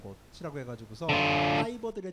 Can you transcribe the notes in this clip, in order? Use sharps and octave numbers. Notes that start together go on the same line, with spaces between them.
D3 F4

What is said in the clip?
곳이라고 해가지고서 다이버들의